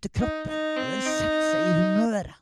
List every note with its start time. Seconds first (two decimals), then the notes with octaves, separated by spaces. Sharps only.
0.19 D#4
0.49 D#4
0.77 C4
1.06 D#4